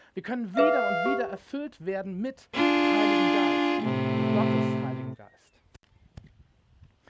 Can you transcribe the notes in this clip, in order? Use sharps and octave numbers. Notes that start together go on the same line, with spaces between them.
G#4 B4 E5 F5
G4
D4 F4 G#4
A2 C3 A3